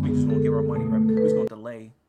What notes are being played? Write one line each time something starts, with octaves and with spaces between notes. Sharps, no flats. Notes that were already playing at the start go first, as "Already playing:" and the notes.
Already playing: F#2 D3 G#3 B3
G#4
A4
B2 A3
A4
B4